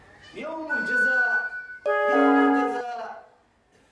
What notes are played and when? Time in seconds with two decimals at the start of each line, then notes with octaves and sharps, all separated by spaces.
0.70 F#6
1.86 G#4 D5
2.12 C#4 A#4 F#5